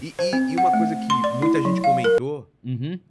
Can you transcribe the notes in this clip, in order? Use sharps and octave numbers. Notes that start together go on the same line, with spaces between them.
C5
C4
F#5
A3
C6
D5
E4
F#3
F5
A#4